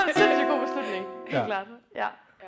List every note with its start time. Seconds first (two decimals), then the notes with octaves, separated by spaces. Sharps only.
0.16 C4 E4 F#4